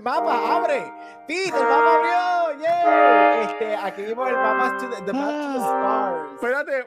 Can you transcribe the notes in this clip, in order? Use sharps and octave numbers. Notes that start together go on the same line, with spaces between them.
G#3 D#4 G4 A#4 F5
A#3 D#4 A#4 F5
D#4 G#4 D5 F5
G3 C4 G4 C5
C4 G4 A#4 D5 G5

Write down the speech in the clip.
mapa abre. Pete, el mapa abrió. Yay. Este, aquí vimos el mapa to the, the map to the stars. Espérate,